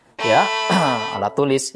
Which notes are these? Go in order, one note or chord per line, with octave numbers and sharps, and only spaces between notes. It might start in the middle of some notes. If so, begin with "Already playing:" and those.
A3 B5